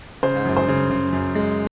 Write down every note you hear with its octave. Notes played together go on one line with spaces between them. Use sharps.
C#3 C5
F#2
C5
C#3
C#3
F#2
G#3